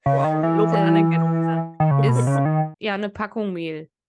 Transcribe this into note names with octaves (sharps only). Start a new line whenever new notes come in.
C#3
D#3
E3
D#3
C#3
B2
C#3
D#3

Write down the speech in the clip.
Wow, Lob und ähm, Anerkennung, Lisa. ist ja eine Packung Mehl,